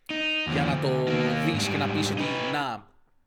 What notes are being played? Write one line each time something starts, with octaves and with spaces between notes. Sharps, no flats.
D#4
D#2 F3
D2
D#3 A#3
G#2 G3
D#4 B4